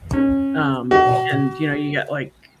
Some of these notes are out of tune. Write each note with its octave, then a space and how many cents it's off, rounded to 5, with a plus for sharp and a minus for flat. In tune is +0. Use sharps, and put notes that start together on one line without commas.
C#4 -20
F#4 +35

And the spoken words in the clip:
Um, and you know, you get like